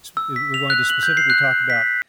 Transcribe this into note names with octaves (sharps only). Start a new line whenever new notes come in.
E6
B6
F7
F#6
F#7
G6
C7
F#6
B6